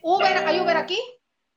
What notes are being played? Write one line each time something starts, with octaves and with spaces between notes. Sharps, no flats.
B1 D#3 G4 D#5 F5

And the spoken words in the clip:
Uber, ¿hay Uber aquí?